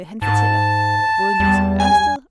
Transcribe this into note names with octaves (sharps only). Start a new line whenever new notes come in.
G#2 A5
E2 G3
G#5